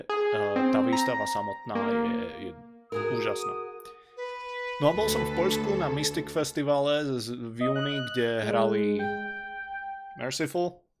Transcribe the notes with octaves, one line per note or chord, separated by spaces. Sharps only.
G#4
C4
A#5
A#3
F#4 G#4 A#4 D#6
B4
D2 A4
D#5
F#6
G#3
G5